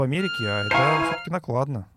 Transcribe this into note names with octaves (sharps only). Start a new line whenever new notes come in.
F6
E3 E4 C5 F5 G#5 A#5 C#6 C7